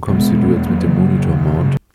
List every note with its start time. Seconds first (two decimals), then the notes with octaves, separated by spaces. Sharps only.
0.09 B2 G#3 B3
0.46 E2 A#3
0.56 G#3
0.66 F#3 A#3
0.83 C#3
1.19 F#2
1.56 C#3